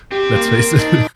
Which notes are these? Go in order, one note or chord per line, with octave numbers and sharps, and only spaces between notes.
C4 G4
A#3
A#4
D4 D#4